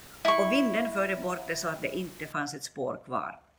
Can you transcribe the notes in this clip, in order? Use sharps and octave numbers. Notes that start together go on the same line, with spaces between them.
E4 C#6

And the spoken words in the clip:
och vinden förde bort det så att det inte fanns ett spår kvar.